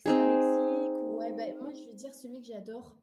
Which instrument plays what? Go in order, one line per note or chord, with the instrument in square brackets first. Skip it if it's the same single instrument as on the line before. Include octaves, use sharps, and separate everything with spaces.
[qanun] C4 D#4 G#4